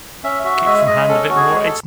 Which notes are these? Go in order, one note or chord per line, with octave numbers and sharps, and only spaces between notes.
C#4 E5
F#4 E5
G#3 E5
G#3 D#5
C#4 A4
F#4
G#4
G#3
A4